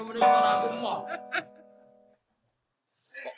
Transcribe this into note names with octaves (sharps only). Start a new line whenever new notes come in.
G#3 B3 D5 F#5